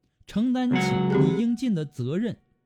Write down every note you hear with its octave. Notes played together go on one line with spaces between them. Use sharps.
C#2 F#3 F#5
C4 G4 G#4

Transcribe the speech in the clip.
承担起你应尽的责任。